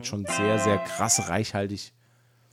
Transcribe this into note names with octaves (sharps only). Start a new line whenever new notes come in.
D5
F3 C4 F4 C5 E5
E5
F5
G5